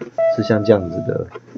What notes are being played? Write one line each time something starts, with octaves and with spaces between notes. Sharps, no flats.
E5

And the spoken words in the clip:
是像这样子的。